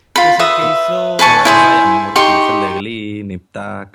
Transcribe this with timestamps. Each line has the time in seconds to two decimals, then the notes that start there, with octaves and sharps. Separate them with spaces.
0.16 F4 B5
0.39 B4 E5 D#6
1.19 B4 G#5 A5 C#6
1.45 E4 G#4 C5
2.16 D#4 G4 C6 C#6